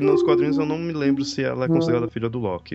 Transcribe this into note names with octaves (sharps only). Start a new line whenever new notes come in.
G4
F4
F4
C#4
C#4
E3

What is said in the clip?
Nos quadrinhos eu não me lembro se ela é considerada filha do Loki.